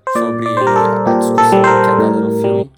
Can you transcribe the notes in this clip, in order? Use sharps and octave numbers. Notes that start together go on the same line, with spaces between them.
C5
A#2 D5
D5
G3 C5
A#4
A4
A#2 G4
A4
G3
C5
A#4
A2
G3